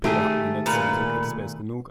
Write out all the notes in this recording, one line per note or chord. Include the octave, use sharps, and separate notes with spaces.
D#3 A3 G4 G#4
A#2 B4